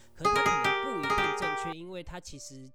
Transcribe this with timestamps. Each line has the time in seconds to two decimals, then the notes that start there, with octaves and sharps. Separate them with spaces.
0.25 G#4
0.36 A#4
0.46 G#4
0.64 G4
1.03 A#4
1.10 G#4
1.18 G4
1.24 G#4
1.42 G4